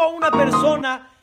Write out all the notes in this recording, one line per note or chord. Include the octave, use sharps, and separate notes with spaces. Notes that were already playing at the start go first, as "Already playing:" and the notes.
D#6
F#2 D#3 A#3 A#5 C#6
C6 D#6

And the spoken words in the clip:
a una persona